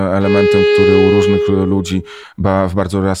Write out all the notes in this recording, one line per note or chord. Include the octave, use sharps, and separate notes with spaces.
G#4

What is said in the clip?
elementem, który u różnych ludzi w bardzo